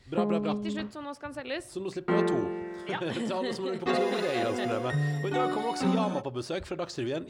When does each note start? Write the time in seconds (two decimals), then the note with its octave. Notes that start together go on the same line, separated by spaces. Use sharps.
0.18 G#3
2.08 F3 G3 A3
3.86 B3 F#4 G#4 B4 C5 F5
4.90 D3 A#6
5.31 D4 F#4 F#5
5.80 F#3 B3 C4